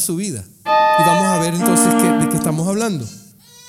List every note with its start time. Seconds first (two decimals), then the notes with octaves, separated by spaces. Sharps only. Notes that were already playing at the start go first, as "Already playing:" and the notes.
0.67 D#5 A5
1.60 A#3 D4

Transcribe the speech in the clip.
su vida. Y vamos a ver entonces de qué estamos hablando.